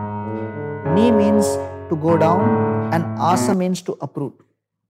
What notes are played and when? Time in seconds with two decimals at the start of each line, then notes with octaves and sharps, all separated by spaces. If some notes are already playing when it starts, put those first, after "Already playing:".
Already playing: G#2
0.23 A2
0.54 D3
0.84 F#2 C#3
2.08 G#2 D3
2.39 A2
3.31 B2